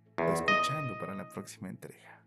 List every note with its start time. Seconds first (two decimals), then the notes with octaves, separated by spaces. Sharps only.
0.18 E2
0.48 D#5